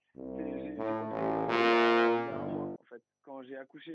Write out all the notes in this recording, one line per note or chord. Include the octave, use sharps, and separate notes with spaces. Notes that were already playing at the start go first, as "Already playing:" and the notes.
C2
A2
A1
A#2
G1